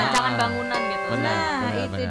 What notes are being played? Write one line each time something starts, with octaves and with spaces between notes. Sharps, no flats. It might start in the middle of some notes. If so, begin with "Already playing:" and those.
G3 C5
G4 C#5
E4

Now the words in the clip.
rancangan bangunan gitu Benar, nah, benar, itu benar.